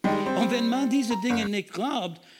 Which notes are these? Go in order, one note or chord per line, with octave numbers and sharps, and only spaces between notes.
D#3 G3 G#3 G5
C4
A#5
F#1